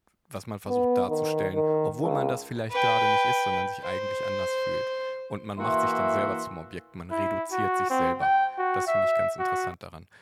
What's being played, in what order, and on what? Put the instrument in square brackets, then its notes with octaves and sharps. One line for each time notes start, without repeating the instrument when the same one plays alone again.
[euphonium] B3
D#3
D#3
C#2
[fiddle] B4 G5
C5
[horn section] E3 A#3 E4 F#4 E5 C6
[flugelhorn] E4
F#4
C4
G5
F#4
E5
F#4